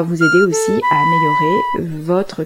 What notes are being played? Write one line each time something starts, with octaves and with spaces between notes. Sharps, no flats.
F6
A4
B5